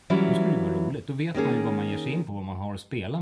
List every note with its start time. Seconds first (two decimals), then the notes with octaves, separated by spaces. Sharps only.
0.10 E3 F#3 G3 C#4 E4 F4
1.34 D#3 A#3 C#4 G#4